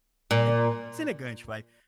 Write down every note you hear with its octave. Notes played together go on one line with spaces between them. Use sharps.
A#2